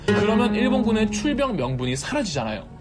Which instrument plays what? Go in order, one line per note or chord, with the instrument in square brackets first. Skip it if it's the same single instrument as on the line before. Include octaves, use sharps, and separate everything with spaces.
[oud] G#3